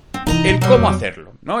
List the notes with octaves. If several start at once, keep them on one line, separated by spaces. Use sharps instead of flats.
C4
C3 E3 D#4 D#5 A#5
B2
F#3 G3
F2 B3